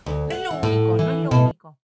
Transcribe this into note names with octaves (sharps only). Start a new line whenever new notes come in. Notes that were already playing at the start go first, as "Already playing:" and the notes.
D2
F#5
E3
A2
E3
B2